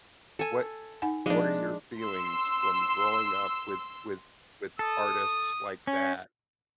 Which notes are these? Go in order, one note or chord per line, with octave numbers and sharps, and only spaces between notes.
A4 G#5
D#4 F#5 G#5
F3 G#3 D4 D#4 F5
C6 E6
A4 D#6
C#4